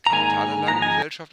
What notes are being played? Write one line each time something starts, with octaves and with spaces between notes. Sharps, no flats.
A#5
G#2 D#3 A#3 G#5
G#2 F3 G#3 A#5
G#5